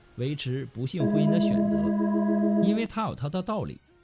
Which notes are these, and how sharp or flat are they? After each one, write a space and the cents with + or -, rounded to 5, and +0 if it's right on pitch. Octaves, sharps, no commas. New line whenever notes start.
G#3 -10 E4 +0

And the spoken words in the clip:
维持不幸婚姻的选择，因为他有他的道理。